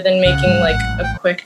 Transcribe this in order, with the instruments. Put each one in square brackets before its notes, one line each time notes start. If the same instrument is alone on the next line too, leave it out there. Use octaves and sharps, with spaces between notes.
[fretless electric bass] C2 C#3 [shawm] F#5
[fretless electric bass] G#2 F#3 G#3
[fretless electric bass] A1 [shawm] F#5
[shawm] G5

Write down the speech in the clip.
than making like a quick